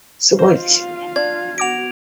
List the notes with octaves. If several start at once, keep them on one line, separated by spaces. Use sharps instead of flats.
F4 C5 D#5 F5
D4 D5 G#6
B3 F#4 F#5 D6 A#6 D7 F7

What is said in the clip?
すごいですよ